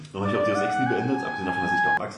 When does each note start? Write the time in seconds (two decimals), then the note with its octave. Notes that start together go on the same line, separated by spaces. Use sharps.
0.24 D5
0.55 F#5
0.87 G#5
1.48 G#5